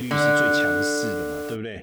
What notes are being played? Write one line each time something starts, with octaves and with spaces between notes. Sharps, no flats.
D3